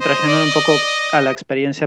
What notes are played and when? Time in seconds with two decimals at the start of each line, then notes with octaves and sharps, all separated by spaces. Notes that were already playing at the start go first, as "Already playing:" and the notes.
Already playing: C5 D#5
0.27 D5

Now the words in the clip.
trayéndolo un poco a la experiencia